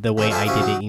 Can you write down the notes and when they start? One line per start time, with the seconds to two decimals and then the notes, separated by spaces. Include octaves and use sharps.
0.17 C#3 A3 C4 D#4
0.30 F4 G#4 A4 C5 D5 E5
0.45 F#2 C3 C#4 E4 F5 D#6
0.61 F#3 D#4